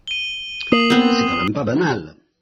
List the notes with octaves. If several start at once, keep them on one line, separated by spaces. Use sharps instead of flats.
D#7 G7
A#3 D#6 C7 F#7
B3 C4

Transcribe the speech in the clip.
Euh, c'est quand même pas banal.